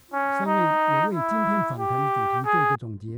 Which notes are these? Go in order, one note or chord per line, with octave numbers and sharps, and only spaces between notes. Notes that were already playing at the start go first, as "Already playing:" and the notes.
C#4
D#4
E4
G4
G#4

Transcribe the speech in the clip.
三位也为今天访谈的主题做一个总结？